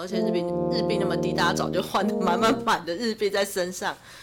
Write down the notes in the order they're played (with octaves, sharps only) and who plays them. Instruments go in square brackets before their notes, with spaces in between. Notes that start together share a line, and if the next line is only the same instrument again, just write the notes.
[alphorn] F3 [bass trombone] A3
[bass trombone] D#2
[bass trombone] G#3 [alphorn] A#3
[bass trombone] C2